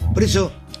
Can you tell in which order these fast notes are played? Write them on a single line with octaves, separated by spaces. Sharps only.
E2 A2 A3 G#3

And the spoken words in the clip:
Por eso